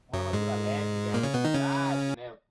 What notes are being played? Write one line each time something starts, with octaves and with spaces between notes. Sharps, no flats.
F#2 F#3
G#2 G#3
A#2 A#3
C#3 C#4
B2 B3
D#3 D#4
C#3 C#4